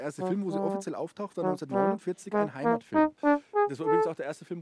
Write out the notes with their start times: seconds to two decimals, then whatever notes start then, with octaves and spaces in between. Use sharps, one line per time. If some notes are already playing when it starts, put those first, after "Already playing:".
0.20 F#3
0.51 G3
1.42 F#3
1.73 G3
2.33 G#3
2.64 A#3
2.95 D#4
3.24 D4
3.55 G#4
3.86 A4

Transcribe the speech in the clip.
erste Film, wo sie offiziell auftaucht, war 1949 ein Heimatfilm. Das war übrigens auch der erste Film,